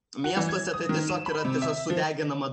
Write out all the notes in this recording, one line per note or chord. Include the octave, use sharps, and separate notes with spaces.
F#4
E3
G#6
D#6
D#3
E7
B5
C3
E5
F3